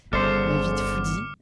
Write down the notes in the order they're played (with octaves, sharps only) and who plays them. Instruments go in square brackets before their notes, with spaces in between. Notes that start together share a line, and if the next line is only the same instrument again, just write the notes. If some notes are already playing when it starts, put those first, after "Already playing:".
[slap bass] G1 [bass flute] C#3 [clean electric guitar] A4 C5 [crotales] D6 F6 C#7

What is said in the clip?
ma vie de foodie.